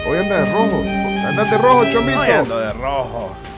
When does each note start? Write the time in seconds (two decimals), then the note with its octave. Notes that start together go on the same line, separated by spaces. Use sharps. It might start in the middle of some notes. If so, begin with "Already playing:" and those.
Already playing: D#5
0.13 G4
0.37 G3
0.61 C#4
0.85 G3 G5
1.08 G4
1.16 G#5
1.32 C#3
1.47 G5
1.56 G4
1.79 C#4 E5
2.03 C#3